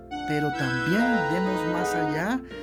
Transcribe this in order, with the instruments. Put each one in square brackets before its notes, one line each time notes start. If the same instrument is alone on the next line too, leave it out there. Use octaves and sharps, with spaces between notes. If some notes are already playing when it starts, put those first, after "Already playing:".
[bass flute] D4 [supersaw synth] F#5
[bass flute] E4 [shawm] B4 [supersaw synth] E6 G6 G#6
[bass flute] A4 [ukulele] D#5 F5 G5 [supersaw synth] A#5
[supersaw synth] D#4
[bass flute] G#4 [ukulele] D#5 F#5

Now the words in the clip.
pero también demos más allá